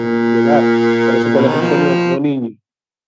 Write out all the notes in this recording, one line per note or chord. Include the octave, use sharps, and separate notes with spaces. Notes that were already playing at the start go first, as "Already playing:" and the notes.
Already playing: A#2
A#2
B2
D#3
F3